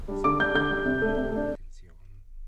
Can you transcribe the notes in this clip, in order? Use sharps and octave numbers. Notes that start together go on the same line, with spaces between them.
G3 D4
D3 D6
G3 D4 G6
D3 G6
G3 D4
C3
A3 D4
C3
A3 D4